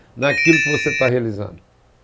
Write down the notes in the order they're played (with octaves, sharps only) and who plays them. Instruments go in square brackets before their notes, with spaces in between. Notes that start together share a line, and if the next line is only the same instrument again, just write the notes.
[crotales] D#7
A#6
D7
E7
A6